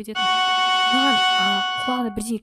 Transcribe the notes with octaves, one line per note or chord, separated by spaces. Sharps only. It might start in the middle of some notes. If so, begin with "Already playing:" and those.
F#5 C#6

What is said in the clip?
кететін маған а, құлағына бірдеңе